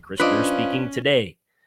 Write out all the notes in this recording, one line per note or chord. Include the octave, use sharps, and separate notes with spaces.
F3 C#4 D4 B4 D5 D#5 F5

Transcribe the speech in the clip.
Chris Grier speaking today.